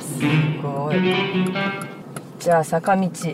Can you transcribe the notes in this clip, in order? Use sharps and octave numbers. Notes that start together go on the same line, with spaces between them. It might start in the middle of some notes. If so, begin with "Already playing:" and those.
D3
D#3
F#3
F#3
G3
F#3
G3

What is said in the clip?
すごい。じゃあ坂道